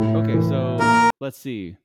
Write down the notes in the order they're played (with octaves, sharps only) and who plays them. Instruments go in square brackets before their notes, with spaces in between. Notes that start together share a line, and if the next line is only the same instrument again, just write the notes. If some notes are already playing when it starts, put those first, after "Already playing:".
Already playing: [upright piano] A2
E3
[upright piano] A#3 [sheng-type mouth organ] A#4